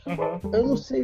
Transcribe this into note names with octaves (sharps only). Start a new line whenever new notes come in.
C#4
G#4 B4 C5 D5 A5
E2 G3 A4
D3 G#3 D4 A#4